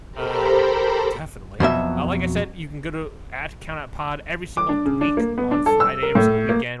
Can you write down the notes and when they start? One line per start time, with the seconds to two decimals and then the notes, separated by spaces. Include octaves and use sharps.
0.11 G4 A4 A#4 C5 A#5 B5
1.60 F2 B2 F#3 E5
4.57 D6
4.69 D4
4.86 C#3
5.01 D4
5.17 A#3
5.38 B3
5.51 D4
5.66 A4
5.80 E6
6.03 A#4
6.15 A2
6.49 A#3